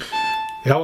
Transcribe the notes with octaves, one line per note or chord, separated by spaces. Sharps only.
A5